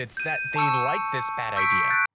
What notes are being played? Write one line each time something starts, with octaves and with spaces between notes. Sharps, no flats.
G6 D#7
A5 C#6 E6 C#7
C#6 E6 G6 B6 C#7 D7
F#6 G6 A6 D7